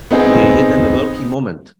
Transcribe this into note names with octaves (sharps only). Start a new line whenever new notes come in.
B3 C4 D#4 G#4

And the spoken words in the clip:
je jeden veľký moment.